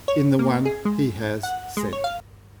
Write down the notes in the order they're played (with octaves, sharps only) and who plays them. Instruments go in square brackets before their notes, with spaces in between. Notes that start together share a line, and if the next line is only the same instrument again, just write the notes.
[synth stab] C#5
A#3
G#4
G#3
F#5
G#3
C#5
F5